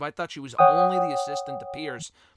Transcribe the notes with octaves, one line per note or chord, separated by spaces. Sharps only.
C#5 F#5 G5 D#6